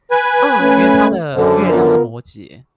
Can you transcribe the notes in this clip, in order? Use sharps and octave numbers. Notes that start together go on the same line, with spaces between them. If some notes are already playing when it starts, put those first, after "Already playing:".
B4 G#5
A3 C#4
F#2 D3 A4 C5
B3 F4 A#4